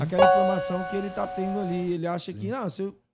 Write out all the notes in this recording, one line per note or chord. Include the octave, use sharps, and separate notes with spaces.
C#5 F#5